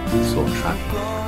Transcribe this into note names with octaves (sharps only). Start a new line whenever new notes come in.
A#2 F4